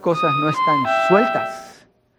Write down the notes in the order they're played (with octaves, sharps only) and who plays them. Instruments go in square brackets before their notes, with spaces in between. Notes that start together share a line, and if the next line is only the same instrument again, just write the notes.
[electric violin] D#6
C6
E5 G5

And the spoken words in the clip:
cosas no están sueltas